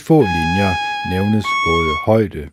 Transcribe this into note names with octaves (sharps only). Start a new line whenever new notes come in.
G#5
C#6